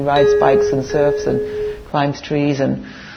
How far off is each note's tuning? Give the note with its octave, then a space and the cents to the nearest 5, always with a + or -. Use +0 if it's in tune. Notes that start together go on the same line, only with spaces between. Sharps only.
G#4 +0
G#4 +25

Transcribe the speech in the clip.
rides bikes and surfs and climbs trees and